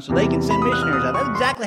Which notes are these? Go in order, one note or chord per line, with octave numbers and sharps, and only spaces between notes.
E2 C3 E3 G3
B5
D#6
F#6
F6
D#6
C#6
C6